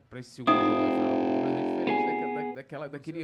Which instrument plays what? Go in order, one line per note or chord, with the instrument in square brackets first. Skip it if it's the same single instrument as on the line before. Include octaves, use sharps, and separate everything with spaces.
[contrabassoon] F1 [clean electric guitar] C4 E4 [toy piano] D#4 D#6
[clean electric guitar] B3 G#4 G#5